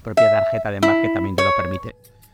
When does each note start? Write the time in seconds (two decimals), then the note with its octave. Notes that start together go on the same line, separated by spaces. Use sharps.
0.17 E5
0.83 E4
1.38 C#5